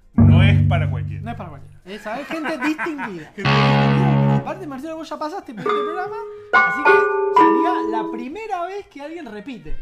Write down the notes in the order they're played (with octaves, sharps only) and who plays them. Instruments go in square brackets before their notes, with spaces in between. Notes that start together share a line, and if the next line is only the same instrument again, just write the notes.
[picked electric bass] D2 G2 A#3
[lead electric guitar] C#2
[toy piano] G#4 D#6
C5 G5 C6 D6
G4 G#4 C5 C#5 A5
E4 G#4 B5